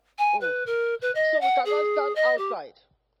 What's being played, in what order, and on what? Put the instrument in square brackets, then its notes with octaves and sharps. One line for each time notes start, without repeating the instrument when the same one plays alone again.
[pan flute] G#5
B4
A#4
B4
D#5
F#5
G#4
D#5
G4